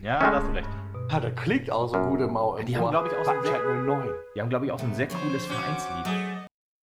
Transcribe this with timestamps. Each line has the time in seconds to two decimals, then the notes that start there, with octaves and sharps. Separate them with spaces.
0.21 G#3 A3 C#4
0.63 G2
0.95 B2
1.94 F#2 F6
2.90 G#4 B4
4.79 G#2 C3 A3 B3
5.10 D3 F3 C4 C5 C#5
5.49 C#4 F#4 C5 D6
6.05 F#3 A3 G#4 D#5